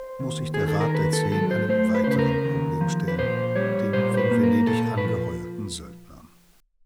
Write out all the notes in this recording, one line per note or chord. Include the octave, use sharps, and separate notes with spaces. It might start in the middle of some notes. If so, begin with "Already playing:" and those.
Already playing: C5
D#2
D#3 G#4
A4
A#4
D#2 B4
A4
F#3 A4
C5
A3 C5
B4
C5
C#3 B4
A#4
D#2
F3
B4
A#2 C5
G3 C#5
A#2 C5
C5
B4
A#3
A#4
A#2 A4
B4
F3